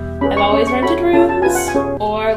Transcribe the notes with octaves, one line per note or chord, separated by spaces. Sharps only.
C#4 G#4 B4 B5
C#6
C#4 G#4 C#5 C#6
C#6
F#4 A4 C#5 B5
C#4 F4 A4 A5
A5
F4 B4 G#5
F#5
G#5
C#4 G#4 C#5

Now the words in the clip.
I've always rented rooms or